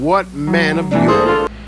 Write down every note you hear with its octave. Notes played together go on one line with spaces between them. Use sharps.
F#3
E3 A3 D4
A#3 G#4 A4 C5
D3 F4